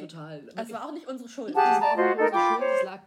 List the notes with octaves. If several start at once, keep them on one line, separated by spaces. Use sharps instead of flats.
G4 G#4 F#5 A5
D5 A5 A#5
F4 F#4 C5 D#5
D#4 A4 A#4
F4 G5 B5 D6
C5 C#5